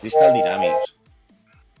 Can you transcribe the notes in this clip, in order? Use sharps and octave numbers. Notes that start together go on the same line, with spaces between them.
A#4 D#5 G5
C5 E5 G#5